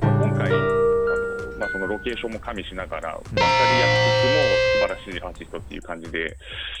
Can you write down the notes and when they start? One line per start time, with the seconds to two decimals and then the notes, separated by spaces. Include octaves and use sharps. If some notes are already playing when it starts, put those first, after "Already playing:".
0.01 A2 C#3 G3 D4
0.50 A#4 E5 D6 D#6
1.07 F6
1.61 F#6 C7
3.38 C5 A#5